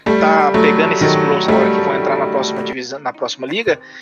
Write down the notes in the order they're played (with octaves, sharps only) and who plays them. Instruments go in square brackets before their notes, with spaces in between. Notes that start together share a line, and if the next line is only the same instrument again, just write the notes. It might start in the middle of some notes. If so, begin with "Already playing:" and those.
[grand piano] G3 [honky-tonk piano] A3
[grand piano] F#3 [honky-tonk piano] A3
[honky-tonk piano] D#3 [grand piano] F#3
[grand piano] G3 [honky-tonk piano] A3